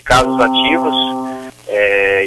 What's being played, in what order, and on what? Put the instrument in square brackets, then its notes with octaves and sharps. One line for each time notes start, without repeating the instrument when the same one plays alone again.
[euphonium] C3